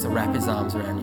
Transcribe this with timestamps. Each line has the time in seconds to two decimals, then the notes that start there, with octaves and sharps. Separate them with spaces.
0.10 D#4
0.26 C4
0.42 F#4
0.58 E4
0.74 D#4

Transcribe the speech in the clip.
to wrap His arms around